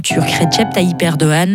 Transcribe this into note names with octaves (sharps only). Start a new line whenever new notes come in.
F2 C3 D#3 E5 F#5
F5 G5
G5 A5
F5 G5
F#5 G#5